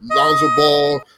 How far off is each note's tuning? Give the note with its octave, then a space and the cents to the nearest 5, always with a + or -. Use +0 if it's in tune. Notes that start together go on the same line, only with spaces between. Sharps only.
D#5 +15